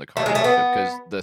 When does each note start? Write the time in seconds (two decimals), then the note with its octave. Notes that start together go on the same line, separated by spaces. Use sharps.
0.17 A3
0.26 G#3
0.35 A3
0.44 B3